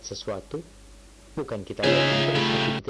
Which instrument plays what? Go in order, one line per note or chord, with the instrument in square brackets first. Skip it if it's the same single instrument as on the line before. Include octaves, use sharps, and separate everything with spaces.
[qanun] C#3 D#4 F4 [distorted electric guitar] G#4 E5
[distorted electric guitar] C#3 G3 [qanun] A3